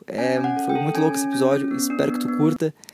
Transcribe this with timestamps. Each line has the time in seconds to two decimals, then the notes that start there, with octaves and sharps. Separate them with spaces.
0.18 C#4 G#5
0.37 C#4
0.44 F#5
0.57 A4
0.69 G5
0.75 A4
0.94 C#4 G#5
1.14 C#4
1.33 C#4
1.52 C#4
1.71 B3
1.90 D4
2.10 B3
2.28 B3